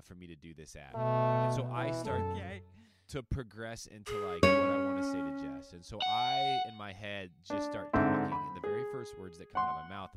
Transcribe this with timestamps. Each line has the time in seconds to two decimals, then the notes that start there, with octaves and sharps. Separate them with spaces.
0.95 B2 A3
1.76 E3
2.05 F#2 A4
4.07 G#4
4.43 C#4 C#5
6.02 F#5
7.50 D4
7.93 G#2 D3 C4 E5
8.32 B5
8.64 G#4
9.55 F#5 C6